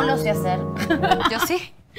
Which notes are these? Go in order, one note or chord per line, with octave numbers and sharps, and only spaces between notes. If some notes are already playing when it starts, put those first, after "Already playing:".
Already playing: F2 D#3 G#3 B3 D#4
F#2 F3 G#3 C#4
F2 D#3 F#3 C#4